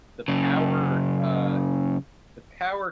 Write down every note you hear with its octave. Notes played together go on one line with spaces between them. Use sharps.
F#2 C#3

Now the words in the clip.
the power uh, the power